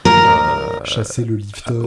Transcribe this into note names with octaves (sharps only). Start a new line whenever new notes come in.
A#4